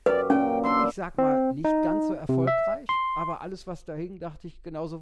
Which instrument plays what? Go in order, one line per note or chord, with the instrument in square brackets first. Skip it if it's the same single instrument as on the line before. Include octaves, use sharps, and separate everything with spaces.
[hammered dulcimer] F#2 G4 [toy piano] B4 [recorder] D5
[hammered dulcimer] A#2 [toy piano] C#4 [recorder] G5
[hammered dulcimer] D4 E4 E5 [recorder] C6
[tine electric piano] C4
D#4
C3
E5
C6